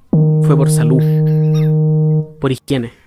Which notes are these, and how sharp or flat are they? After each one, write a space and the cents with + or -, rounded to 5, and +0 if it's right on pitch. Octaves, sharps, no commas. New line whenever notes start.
D#3 -10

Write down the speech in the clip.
fue por salud. Por higiene.